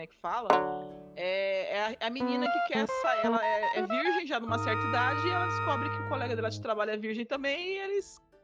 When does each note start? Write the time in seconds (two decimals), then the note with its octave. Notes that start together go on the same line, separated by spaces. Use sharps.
0.50 D3 F#3
2.20 B3
2.46 F5
2.75 A3
2.89 C5
3.04 E5
3.24 A#3
3.43 A#5
3.63 A#5
3.76 F#4
3.90 E5
4.05 G#5
4.49 G#2 A#4 D#6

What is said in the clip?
é que fala, é, é a, a menina que quer sair. Ela é, é virgem já numa certa idade e ela descobre que o colega dela de trabalho é virgem também e eles